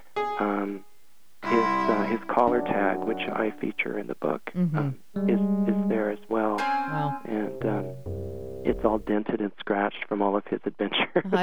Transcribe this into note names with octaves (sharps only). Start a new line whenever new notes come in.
G#4
C2 E4 C6
F#2 D4 F#4
G3 G#3
C4 C#4 C5 G#5
C3
F#2 C3
C2 F#2
F1